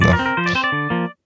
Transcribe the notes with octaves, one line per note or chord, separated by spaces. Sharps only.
F3 D5
A#4
C4
A#4
F3 C5
D5
C4 C5
D5
D3
F3 A#3